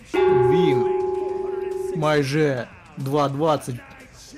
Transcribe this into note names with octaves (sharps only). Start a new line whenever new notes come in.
E4 F#4 G4 G#5